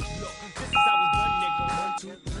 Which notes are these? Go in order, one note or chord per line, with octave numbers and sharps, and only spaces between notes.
G#5 E6 D#7 F7